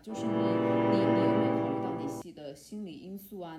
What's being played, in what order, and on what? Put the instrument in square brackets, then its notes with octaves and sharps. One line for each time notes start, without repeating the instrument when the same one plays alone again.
[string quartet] A#2 C#3 E3 G3